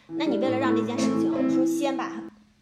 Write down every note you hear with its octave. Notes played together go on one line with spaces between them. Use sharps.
E3
G3 D4
A2
A3 E4
A2
E3 A3 C4 E4
E3
C4 E4
E3